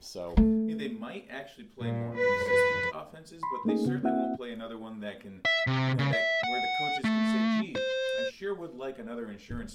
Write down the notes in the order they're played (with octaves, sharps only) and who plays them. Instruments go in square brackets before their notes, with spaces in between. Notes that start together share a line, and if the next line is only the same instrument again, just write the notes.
[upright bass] A3
[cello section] A#2
B4
B4
[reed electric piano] B5 C6
A3 A#3 C#4 D#4 G#4
C#3 B3 F#4
A#3 C4 E4 F#4 E5 F#5
[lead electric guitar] E5
C3
C#3
E5
F#5
A3
C5